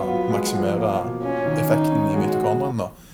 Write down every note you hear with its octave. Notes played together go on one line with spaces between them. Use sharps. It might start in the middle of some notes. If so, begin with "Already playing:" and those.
Already playing: F#3 B3
F4
G#3
F3
A#3
B2
C#4 F4
D#3
C#4 D#4
C#4
G#3 F#4
G#3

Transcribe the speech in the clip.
maksimere effekten i mitokondrien.